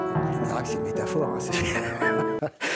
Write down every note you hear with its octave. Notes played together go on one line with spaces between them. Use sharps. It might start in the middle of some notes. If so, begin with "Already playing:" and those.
Already playing: F#3 E4 F#4
D#2
A#2
A3
F#3
C2
F3
A#2
A3 E4